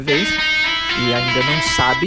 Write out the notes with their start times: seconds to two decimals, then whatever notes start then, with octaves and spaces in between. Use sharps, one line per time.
0.08 D4
0.13 D#4
0.38 D#4
0.64 E4
0.89 F4
1.16 F4
1.28 E4
1.41 E4
1.47 D#4
1.53 E4
1.67 E4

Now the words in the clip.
vez e ainda não sabe